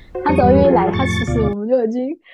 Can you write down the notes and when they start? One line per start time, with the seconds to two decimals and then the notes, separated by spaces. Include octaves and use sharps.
0.15 F#4 C5
0.29 F2 G3 C4 C#5 C#6 D#6
0.43 E2 G2 G3 B4
0.65 F3 F4 G#4 A4
0.93 F2 A2 C#6 A6
1.27 D2 B2 F4 D5